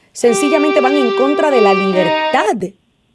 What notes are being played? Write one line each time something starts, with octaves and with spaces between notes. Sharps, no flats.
G4
G4
D#4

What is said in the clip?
sencillamente van en contra de la libertad.